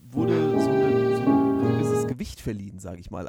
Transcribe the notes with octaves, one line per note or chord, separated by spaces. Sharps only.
A#2 G4
G#3 C#4 E4
A#2
G#3 C#4 E4
A#2 G#4